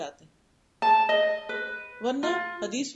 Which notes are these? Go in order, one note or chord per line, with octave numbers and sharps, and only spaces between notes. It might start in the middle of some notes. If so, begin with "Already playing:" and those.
A5
D#5
B4
F4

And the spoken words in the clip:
آتے ہیں۔ ورنہ حدیث